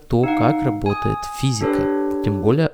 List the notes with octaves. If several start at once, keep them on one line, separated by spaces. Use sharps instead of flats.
D#4 F5 F#5
G#5 D#6
D4 G4 A4 B4 C#5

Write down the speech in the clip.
то, как работает физика, тем более